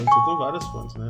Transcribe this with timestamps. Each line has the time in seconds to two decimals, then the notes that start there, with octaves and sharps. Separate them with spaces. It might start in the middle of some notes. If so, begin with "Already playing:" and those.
0.07 G#5 C#6